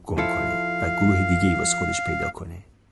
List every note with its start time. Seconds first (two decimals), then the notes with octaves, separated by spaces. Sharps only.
0.18 F3 E4 A4 F5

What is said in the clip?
گم کنه و گروه دیگه ای واسه خودش پیدا کنه.